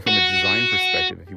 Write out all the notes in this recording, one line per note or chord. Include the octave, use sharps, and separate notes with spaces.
F#4